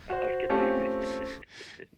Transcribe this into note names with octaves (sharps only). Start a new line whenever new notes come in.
F#4 C5
A3 C4 C#4 F4 G4 A4